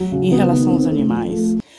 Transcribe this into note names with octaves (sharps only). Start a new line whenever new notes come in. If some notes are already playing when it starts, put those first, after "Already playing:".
Already playing: F#3
C#3
B3
D#3
C4
A3
F3
A3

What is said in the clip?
em relação aos animais.